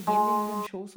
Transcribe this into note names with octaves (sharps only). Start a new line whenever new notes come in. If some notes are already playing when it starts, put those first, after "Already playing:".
G#3